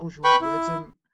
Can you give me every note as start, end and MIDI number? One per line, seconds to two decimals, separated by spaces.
0.24 0.36 71
0.24 0.36 79
0.24 0.36 83
0.24 0.36 85
0.41 0.77 64